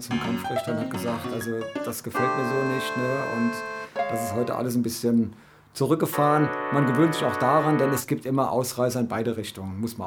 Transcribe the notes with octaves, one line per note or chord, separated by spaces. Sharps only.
D2
F#2
G5
E5
D#3
C4
F#2
G#1
B2
G#6
C#5
D4
A3 D4 G4 C5
G#3 C#5 F5
D4 F#4 A4 B4 C#5 D#5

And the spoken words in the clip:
zum Kampfrichter und hat gesagt, also das gefällt mir so nicht. Ne? Und das ist heute alles ein bisschen zurückgefahren. Man gewöhnt sich auch daran, denn es gibt immer Ausreißer in beide Richtungen, muss man